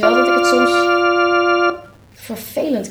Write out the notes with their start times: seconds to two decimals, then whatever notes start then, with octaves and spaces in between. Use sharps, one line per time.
0.03 F4 D5 F6